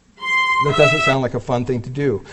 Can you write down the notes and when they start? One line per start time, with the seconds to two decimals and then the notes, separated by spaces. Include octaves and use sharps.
0.23 C6
0.72 E5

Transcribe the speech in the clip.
That doesn't sound like a fun thing to do.